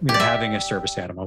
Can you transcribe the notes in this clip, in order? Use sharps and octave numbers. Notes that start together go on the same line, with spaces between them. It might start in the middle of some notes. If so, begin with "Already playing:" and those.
G4
D5
E5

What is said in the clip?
you know having a service animal